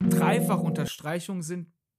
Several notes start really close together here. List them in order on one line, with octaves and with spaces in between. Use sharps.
F#3 A#3 E3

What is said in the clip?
Dreifach-Unterstreichungen sind